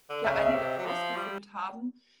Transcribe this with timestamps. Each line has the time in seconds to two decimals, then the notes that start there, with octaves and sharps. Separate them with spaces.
0.09 D3
0.24 C#3 E5
0.35 D#5
0.45 E5
0.55 C3
0.77 F#3
0.86 F3
1.16 G3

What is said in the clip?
ja einige auch ausgefüllt haben,